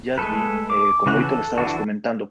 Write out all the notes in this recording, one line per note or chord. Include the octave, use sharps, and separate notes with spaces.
G#3 A3 A4 B4
D6
C#3 E3 F#4 F#6
A4
E3 D4 E4 F#4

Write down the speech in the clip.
JASB, eh, como ahorita lo estabas comentando,